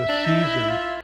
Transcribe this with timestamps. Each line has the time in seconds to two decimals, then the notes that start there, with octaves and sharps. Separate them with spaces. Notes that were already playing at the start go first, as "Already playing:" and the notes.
Already playing: E5
0.09 D4
0.26 D#4
0.43 E4
0.69 F4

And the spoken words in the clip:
a season